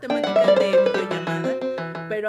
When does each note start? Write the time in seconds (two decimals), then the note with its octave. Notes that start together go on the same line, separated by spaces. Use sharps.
0.10 D4 G5
0.24 G3 F#5
0.36 E5
0.44 G3 D5
0.56 C5
0.60 G3 D5
0.73 G3 C5
0.86 B4
0.94 G3 G4 A4
1.11 E3 F#4
1.27 E3
1.44 C4
1.61 C4
1.78 E3
1.95 E3